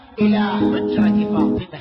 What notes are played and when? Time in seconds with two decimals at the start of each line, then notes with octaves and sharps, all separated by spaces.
0.20 G#3
0.60 B3 D#4 G#4
0.98 G#3
1.37 B3 D#4 G#4